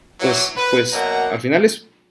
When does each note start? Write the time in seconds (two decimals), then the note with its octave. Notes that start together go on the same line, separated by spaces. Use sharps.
0.20 E3 F#3
0.57 B4
0.93 F#2 B2 F#3 A#3 F#5 A#5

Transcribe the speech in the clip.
pues, pues al final es,